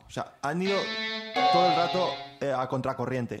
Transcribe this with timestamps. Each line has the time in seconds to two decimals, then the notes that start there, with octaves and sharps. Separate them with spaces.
0.67 A3
1.36 G#4 C5 C#5 F5 F#5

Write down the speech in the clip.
O sea, han ido todo el rato eh, a contracorriente.